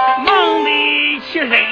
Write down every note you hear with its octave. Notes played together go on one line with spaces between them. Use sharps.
G#4 A4